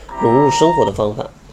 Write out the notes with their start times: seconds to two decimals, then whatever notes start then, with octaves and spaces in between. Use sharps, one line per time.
0.10 G3 C4 E4 G4 A#5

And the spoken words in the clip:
融入生活的方法，